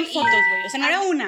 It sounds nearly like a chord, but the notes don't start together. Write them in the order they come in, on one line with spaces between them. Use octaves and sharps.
A#5 G6 B6